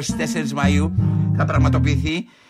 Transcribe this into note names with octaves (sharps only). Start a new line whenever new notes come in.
A3 A#3
F2 F#3
G#2 D3 D#3 F#3
E2 B2 A#3 C4